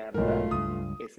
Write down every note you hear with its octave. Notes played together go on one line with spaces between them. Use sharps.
B1 G#2 A3 F4 A#4
C#2 G2 D#6